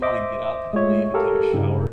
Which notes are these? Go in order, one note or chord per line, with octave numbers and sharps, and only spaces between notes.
C5 D#5 E5 D6
G#3 A3 F4 C#5 E5
G4 A4 A#4 F5
G2 C#3 E4